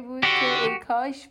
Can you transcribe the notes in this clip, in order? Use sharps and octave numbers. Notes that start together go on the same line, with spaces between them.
D3 F#4 G4